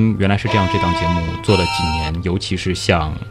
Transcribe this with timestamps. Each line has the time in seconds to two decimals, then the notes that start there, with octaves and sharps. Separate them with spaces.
0.46 E4 B5
1.48 G5 A#5 E6 F6